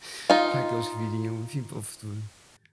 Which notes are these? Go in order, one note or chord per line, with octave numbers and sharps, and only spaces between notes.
D#4 F4